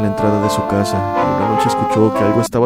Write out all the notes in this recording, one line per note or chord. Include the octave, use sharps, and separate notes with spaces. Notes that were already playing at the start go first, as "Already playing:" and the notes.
Already playing: A3
D4
A3 C5
F4
D4
C4 B4
G#4 A#4
A4
C4 A#4
C4 C5
E4 C#5